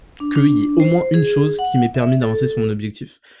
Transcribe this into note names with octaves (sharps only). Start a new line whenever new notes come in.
D4
D4
C5
G#4
F#5
E5
A4